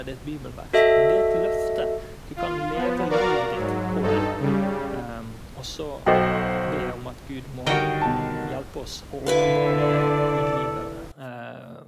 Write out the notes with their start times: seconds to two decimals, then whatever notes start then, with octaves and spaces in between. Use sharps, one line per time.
0.73 F#4 A4 D#5 E5
2.36 F4
2.74 F3 B3
3.09 F#4 A#4 D5 F5 A#5
3.53 G#2 F#3
4.01 G2 D#4 A4
4.39 C#3 G3
6.06 B1 F#4 A4 C5 D#5 G5
7.67 D3 D#3 G3 F#4 A#4 C#5 D#5 G5
8.01 B2 A5
9.26 D3 E4 B4 F5
9.66 A4 D5